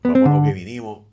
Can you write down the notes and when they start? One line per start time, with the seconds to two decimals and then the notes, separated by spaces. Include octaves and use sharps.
0.05 B3
0.15 C4
0.25 D3